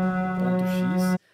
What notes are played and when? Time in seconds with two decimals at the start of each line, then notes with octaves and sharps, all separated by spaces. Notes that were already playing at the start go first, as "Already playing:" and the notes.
Already playing: F#3
0.43 F#3